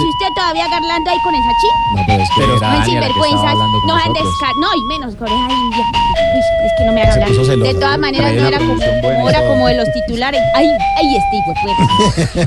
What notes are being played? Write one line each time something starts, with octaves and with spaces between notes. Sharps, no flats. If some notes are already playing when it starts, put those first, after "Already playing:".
Already playing: B5
G#5
A#5
A#5
G#5
G5
G#5
B5
C#6
B5
A#5
B5
C#6
B5
B5
A#5
A#5
E5
G4
E4
G4
E4
D#5
E5
D#5
E5
G5
G#5
A#5
B5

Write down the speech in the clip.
Y usted todavía garlando ahí con esa chin. No, pero es que Pero- era que sinvergüenzas. hablando con No. No, y menos con orejas indias, patito. Uy, es que no me haga Se hablar. de todas maneras, no era como, como hora como de los titulares. Este hijo de puta.